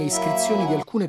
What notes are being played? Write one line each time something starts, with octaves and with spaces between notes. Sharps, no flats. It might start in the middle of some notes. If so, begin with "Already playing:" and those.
Already playing: F#3
A#3 E4 E5
F#3
G#5
F#5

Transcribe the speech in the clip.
e iscrizioni di alcune